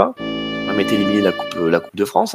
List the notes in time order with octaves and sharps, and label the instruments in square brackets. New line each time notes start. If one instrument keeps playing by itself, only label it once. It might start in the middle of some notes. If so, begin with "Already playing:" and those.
[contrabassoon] A1 [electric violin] D5